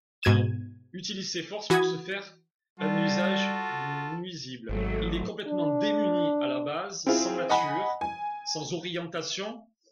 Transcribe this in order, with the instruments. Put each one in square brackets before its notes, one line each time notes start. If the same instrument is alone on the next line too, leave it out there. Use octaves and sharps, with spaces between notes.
[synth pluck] G#2 B2 G#6 D#7 E7
E3 F#4 B5 D#6 G#6
[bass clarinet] G3 [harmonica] F4 F#4 A4
[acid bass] G#1 [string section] G#2 F#3 A3
[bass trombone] D4
[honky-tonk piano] C4 E4 F4 G#4
D#5 F#5 G#5 B5
G#5